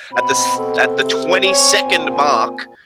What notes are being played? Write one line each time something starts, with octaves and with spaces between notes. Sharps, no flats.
B2 C4 B5
A4
C3
C#5 G#5
A#2